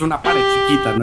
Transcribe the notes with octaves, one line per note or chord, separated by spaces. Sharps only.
G4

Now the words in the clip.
una pared chiquita, no